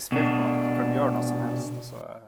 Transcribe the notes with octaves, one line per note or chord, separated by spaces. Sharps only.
B2 D4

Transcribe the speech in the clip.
spill hvor man ikke kan gjøre noe som helst, og så